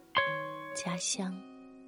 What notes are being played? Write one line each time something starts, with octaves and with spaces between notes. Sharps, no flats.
C#5 C6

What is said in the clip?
家乡